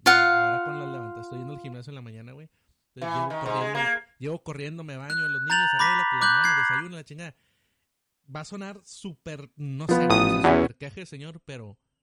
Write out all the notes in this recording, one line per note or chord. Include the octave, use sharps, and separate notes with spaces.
F4 F5 F#5
E3
D#3
G#2
G#3
A#3
F#6
A#5 G6 A6 F7 F#7
B5 D6 A#6 B6
D6 F#6 G6 F#7
G#6 C7
F3 B3
A1 D#6
E2 C#4 E4 F#4